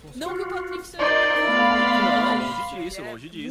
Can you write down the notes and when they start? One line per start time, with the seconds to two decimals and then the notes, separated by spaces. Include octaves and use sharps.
0.26 F4 F#4
0.99 D#4 A#4 C5 D5 C6
1.47 A3 B3 F5 B5 C6